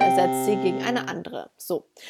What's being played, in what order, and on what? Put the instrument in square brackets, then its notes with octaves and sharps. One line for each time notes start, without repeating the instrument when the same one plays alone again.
[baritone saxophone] C3 [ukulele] G5